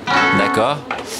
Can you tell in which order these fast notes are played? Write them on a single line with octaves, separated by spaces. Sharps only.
B3 C#4 F#4 A4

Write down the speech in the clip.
D'accord.